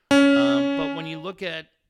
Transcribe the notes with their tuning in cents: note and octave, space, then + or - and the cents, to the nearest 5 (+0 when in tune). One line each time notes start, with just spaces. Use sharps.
C#4 +15